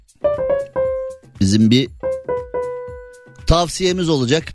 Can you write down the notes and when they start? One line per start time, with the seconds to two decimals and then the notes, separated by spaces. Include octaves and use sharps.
0.24 D5
0.38 C5
0.50 C#5
0.76 C5
2.03 C5
2.29 B4
2.54 B4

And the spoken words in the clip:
bizim bir tavsiyemiz olacak.